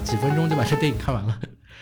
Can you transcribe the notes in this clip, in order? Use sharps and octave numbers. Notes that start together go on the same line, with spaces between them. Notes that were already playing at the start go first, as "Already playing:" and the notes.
Already playing: G#2 E3 G#3
G#4
G#4
F#4
G#4
A4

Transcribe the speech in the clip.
几分钟就把这电影看完了，